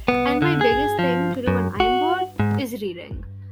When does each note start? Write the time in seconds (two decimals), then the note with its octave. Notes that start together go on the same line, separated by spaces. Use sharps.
0.08 B3
0.42 D3
0.61 G#4
0.99 F3
1.47 F#2
1.80 F#4
2.39 G#2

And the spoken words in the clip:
And my biggest thing to do when I'm bored is reading.